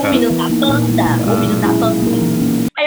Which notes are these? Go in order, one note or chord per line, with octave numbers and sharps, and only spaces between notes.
B3 E4 A#4
E3
A#3 D#4
A#2
G#3 B3 E4
B2
G#3 D#4 G#4
F#3
C#4 E4 G#4
B2
A#3 D#4 A#4
E3
A#3 C#4